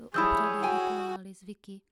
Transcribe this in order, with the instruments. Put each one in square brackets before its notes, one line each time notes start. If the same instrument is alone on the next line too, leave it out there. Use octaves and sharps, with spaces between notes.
[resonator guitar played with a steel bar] F3 G3 E4 [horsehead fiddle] G#4 C#5 [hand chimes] D#6 E6 G6
[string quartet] F#4 [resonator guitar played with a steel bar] G5 G#5